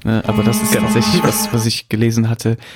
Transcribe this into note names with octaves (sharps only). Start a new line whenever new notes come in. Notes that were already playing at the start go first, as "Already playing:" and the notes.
G#3 A3 G#4 A4